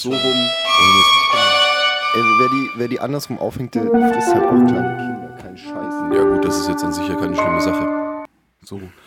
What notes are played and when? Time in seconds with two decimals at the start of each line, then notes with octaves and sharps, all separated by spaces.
0.12 E5
0.66 C#6 D6
1.31 D5 F#5
2.01 D6
3.75 A#3
3.94 F#5
4.10 A5
4.27 F4
4.38 G4
4.51 B2
4.68 F#5
5.61 D4
6.11 G4
7.38 D4 D#5 C6 C#7